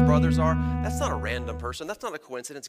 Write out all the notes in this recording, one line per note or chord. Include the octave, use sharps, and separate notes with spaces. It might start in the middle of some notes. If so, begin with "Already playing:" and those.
Already playing: D#2 D#3 A#3 B3